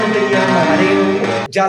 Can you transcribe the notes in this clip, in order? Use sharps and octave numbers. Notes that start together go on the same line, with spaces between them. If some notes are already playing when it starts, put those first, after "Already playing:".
Already playing: B2
B2
B2
G2
A2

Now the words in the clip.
no tenía mareo, ya